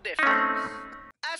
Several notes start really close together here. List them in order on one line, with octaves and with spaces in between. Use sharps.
D#4 C#4 A3 C4